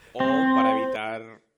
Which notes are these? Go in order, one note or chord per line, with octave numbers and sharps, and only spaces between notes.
C4